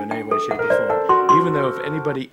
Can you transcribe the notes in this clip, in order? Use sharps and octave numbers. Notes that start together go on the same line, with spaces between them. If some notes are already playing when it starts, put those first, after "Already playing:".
Already playing: D4
G5
A4
F#5
A#4
C5 D5
A4 F#5
F#4 C6
F#4 C6